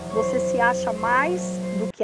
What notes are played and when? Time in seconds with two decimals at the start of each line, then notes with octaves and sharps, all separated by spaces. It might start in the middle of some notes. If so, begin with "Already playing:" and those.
Already playing: F1 E2 B2 F#3
0.10 C5 C#5
0.95 C5
1.03 A#1 A#2 F#3 A3 C#4 C#5
1.63 C5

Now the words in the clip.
Você se acha mais do que